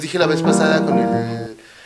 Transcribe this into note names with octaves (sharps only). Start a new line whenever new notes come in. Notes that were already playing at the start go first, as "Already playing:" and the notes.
E3
G3 A#3 F4
E3
G3 A#3 F4
A#2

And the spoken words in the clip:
dije la vez pasada con el...